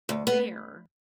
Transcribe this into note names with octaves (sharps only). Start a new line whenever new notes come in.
D2
B3